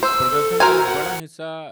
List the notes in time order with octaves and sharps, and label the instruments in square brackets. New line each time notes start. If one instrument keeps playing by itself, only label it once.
[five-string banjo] C5 [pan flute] E6
[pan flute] A4
[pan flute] F#4 [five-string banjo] A#4 C5 G#5
[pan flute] F#5